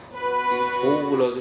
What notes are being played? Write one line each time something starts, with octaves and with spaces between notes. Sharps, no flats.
B3 F#4 B4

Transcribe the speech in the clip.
این فوق العاده